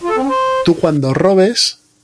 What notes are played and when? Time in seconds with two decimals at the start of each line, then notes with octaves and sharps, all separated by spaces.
0.03 F4
0.10 A4
0.16 C4
0.23 C#4
0.29 C5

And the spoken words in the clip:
Tú cuando robes,